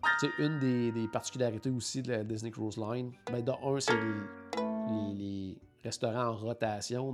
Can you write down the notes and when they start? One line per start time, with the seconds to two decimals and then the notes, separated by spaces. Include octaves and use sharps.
0.03 A#5 D#6 F6 G6 A6 A#6
3.27 B3
3.88 A#3 C#4 A4 A#4
4.53 E3 A3 B4